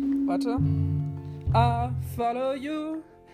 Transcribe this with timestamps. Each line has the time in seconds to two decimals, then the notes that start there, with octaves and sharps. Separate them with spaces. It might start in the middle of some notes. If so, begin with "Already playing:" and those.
Already playing: C#4
0.57 F#2 D3
1.46 F2 C3